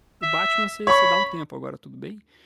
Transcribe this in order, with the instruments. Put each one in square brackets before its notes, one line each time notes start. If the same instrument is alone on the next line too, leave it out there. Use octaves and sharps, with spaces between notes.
[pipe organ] E5
[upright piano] C#5 C#6 [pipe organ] B5